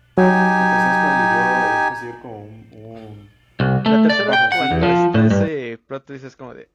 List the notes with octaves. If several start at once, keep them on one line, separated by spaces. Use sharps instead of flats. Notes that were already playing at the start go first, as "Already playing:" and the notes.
F#3 D#4 G4 G#5
C2
A3
D5
G5
F#5
E2
F3
A2
G2